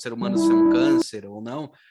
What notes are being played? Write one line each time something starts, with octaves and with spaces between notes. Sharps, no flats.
G3
E4
E4
D4
E4